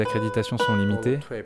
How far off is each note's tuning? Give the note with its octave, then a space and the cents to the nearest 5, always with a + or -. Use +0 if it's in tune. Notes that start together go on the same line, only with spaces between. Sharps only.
B4 +15
B4 -15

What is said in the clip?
accréditations sont limitées,